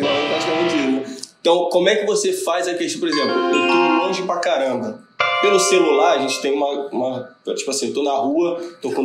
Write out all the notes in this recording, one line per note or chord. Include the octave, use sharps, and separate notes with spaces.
E4 G4
C6 C#6 G#6 G7
C4 F4
D#7 F7
G#5 A#5 C#6
C5 D5 F5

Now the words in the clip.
É praticamente isso. né? Então, como é que você faz a questão, por exemplo, eu tô longe pra caramba. Pelo celular, a gente tem uma, uma- Tipo assim, eu tô na rua, tô com